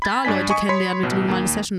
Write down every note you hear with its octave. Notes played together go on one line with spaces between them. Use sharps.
B5 G#6 A6
G2 D4 G#5 B6
D#5 G#5 C#6 D#6
C#5 B5 C6 B6
A1 B2
D#2 A#3